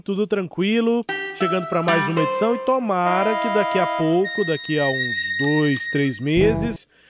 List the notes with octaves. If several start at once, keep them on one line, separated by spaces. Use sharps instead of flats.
G4
E5
G3
C5
E4 D#5 F5
A#6
F#1 E3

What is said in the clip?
Tudo tranquilo? Chegando para mais uma edição e tomara que daqui a pouco, daqui a uns dois, três meses,